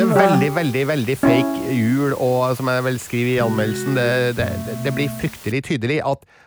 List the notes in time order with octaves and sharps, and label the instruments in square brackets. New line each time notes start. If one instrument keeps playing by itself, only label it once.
[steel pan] G4
C#4 E4
[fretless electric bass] C3 G#3 [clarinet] F#4
[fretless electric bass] F#2 A#2 [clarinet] A3
[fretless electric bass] B2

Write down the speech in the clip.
det er veldig, veldig veldig fake jul, og som jeg vel skriver i anmeldelsen, det, det, det, det blir fryktelig tydelig at